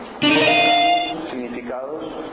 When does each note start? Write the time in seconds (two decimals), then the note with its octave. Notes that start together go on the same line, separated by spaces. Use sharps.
0.23 D4
0.29 D#4
0.36 A#4
0.42 D#5
0.48 F5